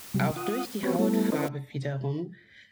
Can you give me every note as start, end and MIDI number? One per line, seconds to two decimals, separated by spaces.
0.14 0.31 48
0.14 0.31 54
0.14 0.31 55
0.36 0.65 65
0.36 0.65 78
0.36 0.65 87
0.83 0.96 59
0.83 0.96 60
0.83 0.96 66
0.83 0.96 67
0.83 0.96 71
0.83 0.96 73
0.99 1.30 55
0.99 1.30 57
0.99 1.30 59
0.99 1.30 64
0.99 1.30 69
1.32 1.46 61
1.32 1.46 64
1.32 1.46 70
1.32 1.46 72
1.32 1.46 75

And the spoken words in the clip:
auch durch die Hautfarbe wiederum